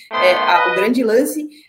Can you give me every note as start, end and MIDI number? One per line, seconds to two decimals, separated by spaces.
0.12 0.48 51
0.12 0.48 57
0.12 0.48 59
0.12 0.48 72
0.12 0.48 79
0.12 0.48 84
0.53 0.81 71
0.53 0.81 75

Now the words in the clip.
é, a, o grande lance